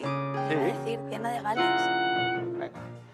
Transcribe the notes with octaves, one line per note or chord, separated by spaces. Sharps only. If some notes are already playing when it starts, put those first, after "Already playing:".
C#3 D6 D#6
G#4 G5
E4 F4 A#4 F#5